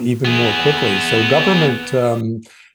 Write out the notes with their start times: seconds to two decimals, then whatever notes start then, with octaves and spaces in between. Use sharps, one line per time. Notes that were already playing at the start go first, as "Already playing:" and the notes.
0.25 B3 G#4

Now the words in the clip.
even more quickly. So government um,